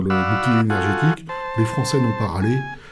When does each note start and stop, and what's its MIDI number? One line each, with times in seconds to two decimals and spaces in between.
0.10 0.61 66
0.10 0.61 74
0.10 0.61 77
0.10 0.61 78
0.10 0.61 83
0.10 0.61 88
0.70 1.14 65
0.70 1.14 66
0.70 1.14 69
0.70 1.14 78
0.70 1.14 80
1.29 2.26 72
1.29 2.26 81
2.42 2.74 80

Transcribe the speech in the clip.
le bouclier énergétique, les Français n'ont pas râlé.